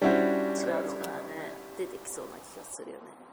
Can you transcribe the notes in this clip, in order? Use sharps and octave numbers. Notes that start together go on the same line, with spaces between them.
G3 C#4 D4 E4 F#4 C5